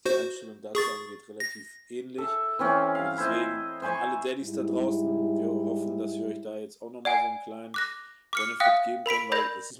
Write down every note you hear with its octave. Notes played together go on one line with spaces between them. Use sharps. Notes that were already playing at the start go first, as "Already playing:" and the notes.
F#4 C5
G#4 C#6 A6
A#6
A4 E5
E3 C4 C#4 D5
F5
E4 C5 D#5
C5 G#5 B5 C#6
G#2 G3 E4
D5 F#5 G#5
D6 F#6 A#6
D6 F6 C#7
E5 F5 G5 D#6 F#6
A#4 B5 B6 D7
A#4 D5 B5 G6 A#6